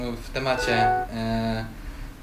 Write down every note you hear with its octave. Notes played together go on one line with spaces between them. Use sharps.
F#4 G#4 B4 F#5 A5